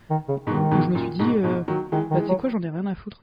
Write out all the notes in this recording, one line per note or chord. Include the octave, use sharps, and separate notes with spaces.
D#3
C#3
G#2 B2 D#3
G#2 B2
F#2 A#2
G#2 B2
G#2 B2
D#3 F#3
D#3 E3 G#3
D#3
E3 G#3
F#3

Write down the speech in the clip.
où je me suis dit, euh, bah tu sais quoi, j'en ai rien à foutre.